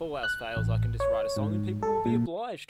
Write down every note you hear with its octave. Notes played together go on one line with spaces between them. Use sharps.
F#6
A1
C#5
G#2
A4
A#2